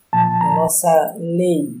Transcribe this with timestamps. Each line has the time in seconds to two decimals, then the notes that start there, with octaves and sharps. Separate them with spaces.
0.13 A#2 F3 A5
0.41 A#5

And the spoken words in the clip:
na nossa lei?